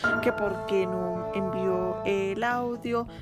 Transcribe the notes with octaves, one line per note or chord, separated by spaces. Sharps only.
A3 F6